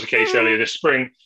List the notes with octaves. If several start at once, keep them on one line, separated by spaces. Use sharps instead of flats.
A4
F#4
E4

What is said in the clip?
the case earlier this spring,